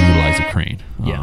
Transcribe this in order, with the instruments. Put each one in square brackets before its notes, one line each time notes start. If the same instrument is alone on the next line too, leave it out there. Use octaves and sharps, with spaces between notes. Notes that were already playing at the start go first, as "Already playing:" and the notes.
Already playing: [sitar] C#4 [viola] D#4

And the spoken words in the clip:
utilize the crane Yeah.